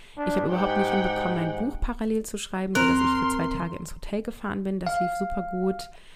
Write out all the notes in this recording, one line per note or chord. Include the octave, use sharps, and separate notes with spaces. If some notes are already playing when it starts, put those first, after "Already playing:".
D4
G#2 G4 F#5 G5
G#2
F2 C4 A#4 C6 F#6
F5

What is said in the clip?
Ich habe überhaupt nicht hinbekommen, mein Buch parallel zu schreiben, sodass ich für zwei Tage ins Hotel gefahren bin. Das lief super gut.